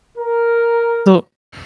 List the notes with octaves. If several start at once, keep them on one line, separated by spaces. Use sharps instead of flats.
A#4